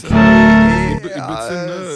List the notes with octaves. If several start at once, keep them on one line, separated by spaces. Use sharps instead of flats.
D1 A3 A#4 A5